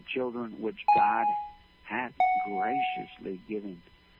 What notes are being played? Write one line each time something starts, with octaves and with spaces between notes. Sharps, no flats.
G#5
F#5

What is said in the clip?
children which God hath graciously given